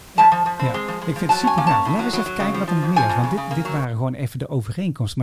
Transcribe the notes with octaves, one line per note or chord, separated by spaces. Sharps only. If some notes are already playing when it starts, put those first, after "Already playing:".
F3 A5
F3
F3
C4
G#3
F3
G#3
F3
F#3 A5
C#4 G#5
A#3
C#4 A5
A2
F#3
F#3
F#3
C#3
F3
F3
F2
F3 G#5
F2
C#3
C#3
A#3
F#3